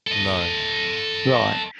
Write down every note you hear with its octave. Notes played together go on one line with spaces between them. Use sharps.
A4 D#5